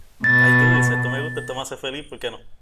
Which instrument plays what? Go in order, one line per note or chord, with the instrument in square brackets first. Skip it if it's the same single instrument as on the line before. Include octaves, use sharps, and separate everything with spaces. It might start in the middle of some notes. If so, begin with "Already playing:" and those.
[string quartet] B2 [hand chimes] A6